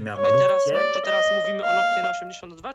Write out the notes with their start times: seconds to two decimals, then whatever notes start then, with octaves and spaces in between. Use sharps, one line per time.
0.16 C#5
0.75 D5
1.05 D#5
1.64 F5